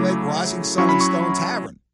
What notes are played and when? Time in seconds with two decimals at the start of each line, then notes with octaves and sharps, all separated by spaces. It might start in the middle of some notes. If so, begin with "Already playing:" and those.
Already playing: C#3 F#3 A3 E4 D6
0.78 F#3 C#4 E4 C#6
0.89 B5
1.01 C#6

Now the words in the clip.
Lake, Rising Sun, and Stone Tavern.